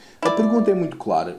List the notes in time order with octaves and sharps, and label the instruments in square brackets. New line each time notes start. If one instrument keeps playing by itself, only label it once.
[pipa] E4 D5